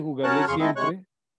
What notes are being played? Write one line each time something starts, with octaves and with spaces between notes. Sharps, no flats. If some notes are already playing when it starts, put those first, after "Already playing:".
F#3 C#4 A#4 C#5 A5 F#6
F2 C#3 G#4 C6 C#6 F6
G#3 A3 C4 E4 A4 D#5
C3 G#3 C#5 C#6 F#6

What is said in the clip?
jugarle siempre